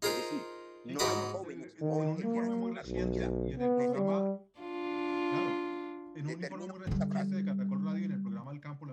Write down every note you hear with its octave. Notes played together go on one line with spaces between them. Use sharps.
D#4 F4 G#4 A#4 C5
G#2 D#4 F#4 B5 D6 D#6
D#3
A#3
B1
B3
G3
D4 F4
D3 G3